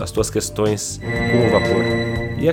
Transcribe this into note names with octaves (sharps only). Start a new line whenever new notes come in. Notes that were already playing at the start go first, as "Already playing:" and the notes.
F2 A#2 B6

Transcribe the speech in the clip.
as tuas questões com o vapor. E é